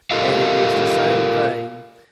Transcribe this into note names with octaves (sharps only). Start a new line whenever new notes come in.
F4 G4 A4 A#4 D#5 F5